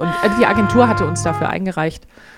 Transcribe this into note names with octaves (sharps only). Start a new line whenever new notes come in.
F4
G#2 D3
G#4